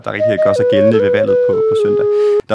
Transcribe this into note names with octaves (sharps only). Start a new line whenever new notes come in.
D#5
D#5
B4
C#5
A4
B4
C#5
B4
A4
G#4